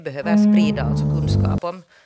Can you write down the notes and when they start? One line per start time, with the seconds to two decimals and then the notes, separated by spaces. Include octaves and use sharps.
0.23 G#3
0.67 D2
1.21 G1